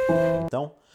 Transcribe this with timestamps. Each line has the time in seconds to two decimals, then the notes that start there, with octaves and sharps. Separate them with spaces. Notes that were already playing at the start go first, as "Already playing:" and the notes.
Already playing: C5
0.09 E3